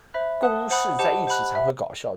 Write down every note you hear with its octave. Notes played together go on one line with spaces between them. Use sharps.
C5 E5 B5 F#6
F#5 A5 D#6 F#6
C5 F#5 B5 D#6 F#6
G4 C5 D#5 F#5 A5
C5 F#5 B5 F#6
E5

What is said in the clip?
公式在一起才会搞笑。